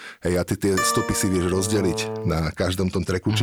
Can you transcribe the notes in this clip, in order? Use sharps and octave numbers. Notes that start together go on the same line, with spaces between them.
A#3 D5
A2